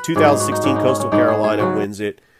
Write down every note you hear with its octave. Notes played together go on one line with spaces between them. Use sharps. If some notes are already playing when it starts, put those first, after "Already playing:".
Already playing: B4
G#2 F#3 B3 G#4
D#4
F#4
D#4
G#2 G#3 B3 C#4
D#4
C#4
C#4
G#2 G#3 B3 D#4
G#4
G#4
C#3 F#3 B3 F#4